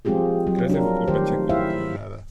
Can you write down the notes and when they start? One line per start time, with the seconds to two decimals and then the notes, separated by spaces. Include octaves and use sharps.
0.05 F3 G#3 C4 F4 G4 G#4
0.47 F#3
0.70 D4 F4 A#4
1.08 D#3 A3 G4 C5
1.49 E4 C5 E5 F5